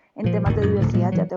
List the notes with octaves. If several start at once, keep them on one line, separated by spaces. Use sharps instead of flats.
A#2 F3
G#1 D2 A#2 D#3
F#2 A#2 D3
D1 A2 D3 F3
A#2 F#3 G#3
E3 F#3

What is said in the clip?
en temas de diversidad, ya te